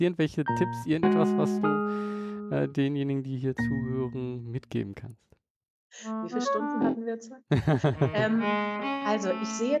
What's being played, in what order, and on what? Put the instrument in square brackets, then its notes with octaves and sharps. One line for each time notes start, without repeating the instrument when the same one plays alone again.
[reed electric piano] A#2 A#5 G6
[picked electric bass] G#3 [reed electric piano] F#4 F#5
[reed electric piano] G#4 D#6 F6
[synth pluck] D2 A#2 A#3 A#6
[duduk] A3
B3
C#5
D4
[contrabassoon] F1
[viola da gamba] D#3
G#3
C#4
A3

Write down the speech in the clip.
irgendwelche Tipps, irgendetwas, was du äh, denjenigen, die hier zuhören, mitgeben kannst? Wie viele Stunden hatten wir Zeit? ähm, also ich sehe